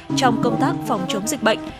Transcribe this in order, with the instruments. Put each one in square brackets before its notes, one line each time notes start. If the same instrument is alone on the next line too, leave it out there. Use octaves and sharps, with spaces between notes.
[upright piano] C#3 [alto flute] D#4
[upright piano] C#3 [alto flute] F#4
[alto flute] D#4
[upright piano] E3 [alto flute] C#4
[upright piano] D#3
C#3
D#3
[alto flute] A3
C4
C#4
D#4
D#4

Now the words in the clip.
trong công tác phòng chống dịch bệnh.